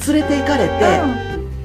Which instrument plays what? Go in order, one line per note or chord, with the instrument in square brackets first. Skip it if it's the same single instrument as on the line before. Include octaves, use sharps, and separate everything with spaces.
[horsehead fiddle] A#3 G5 [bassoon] C#4 [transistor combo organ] G4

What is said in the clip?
連れて行かれて